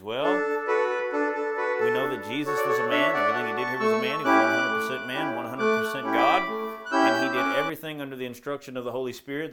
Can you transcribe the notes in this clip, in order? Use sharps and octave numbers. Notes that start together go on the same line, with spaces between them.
D4 A4
F#4 A4 B4
D4 A4
A4
F#4 A4 B4
A4
D4
F#4 A4 C#5
D5
A4 C#5
D4 C#5 E5
D5 F#5
F#4 A4 F#5 A5
A5 C#6
A3 C#6 E6
C#4 E4 G4 D6 F#6
A3
C#4 E4 G4
A3 D6 F#6
C#4 E4 G4
B5 D6
A3
F#6
C#4 E4 G4 E6 G6
C#4 D6 F#6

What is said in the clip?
Well, we know that Jesus was a man. Everything he did here was a man. He was 100% man, 100% God and he did everything under the instruction of the Holy Spirit.